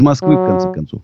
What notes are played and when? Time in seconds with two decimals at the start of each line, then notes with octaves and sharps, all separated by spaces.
0.22 F#3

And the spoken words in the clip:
Москвы, в конце концов,